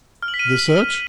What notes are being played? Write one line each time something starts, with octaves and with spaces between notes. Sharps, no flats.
F6
F#7
B6
D#7